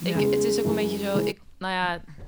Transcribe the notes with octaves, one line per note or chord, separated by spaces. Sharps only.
E2 C#3 G#3 G#4
F#2 E3 G#3
E3 G#3